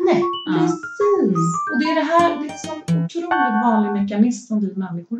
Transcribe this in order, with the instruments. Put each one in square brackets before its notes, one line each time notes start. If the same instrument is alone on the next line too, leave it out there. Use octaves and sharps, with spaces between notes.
[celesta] F4
C#6
F#7
D#4
E6
F6
C#6
G4
D#6
D6
G6
B5
[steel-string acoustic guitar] D4
G5
D#4
E3
[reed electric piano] F#5 A5 C#6 F#6 G6